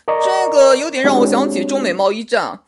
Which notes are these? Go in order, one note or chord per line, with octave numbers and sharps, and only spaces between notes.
A#4 D5 D#5 A#5 C#6 D6
G#3 C4 D4 F#4 G4 C#5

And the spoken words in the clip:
这个有点让我想起中美贸易战啊。